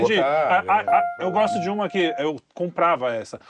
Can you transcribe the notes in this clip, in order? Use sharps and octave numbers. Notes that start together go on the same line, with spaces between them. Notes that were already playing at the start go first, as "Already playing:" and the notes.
F5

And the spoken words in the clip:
militar, a- a- a- é, eu gosto de uma que eu comprava essa.